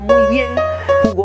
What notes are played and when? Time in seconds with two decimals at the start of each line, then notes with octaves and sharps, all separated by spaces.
0.09 C#5
0.57 D#5
0.89 C#5